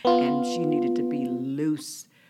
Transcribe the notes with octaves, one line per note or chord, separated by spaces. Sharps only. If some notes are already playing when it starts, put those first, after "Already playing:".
B3 F4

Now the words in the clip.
and she needed to be loose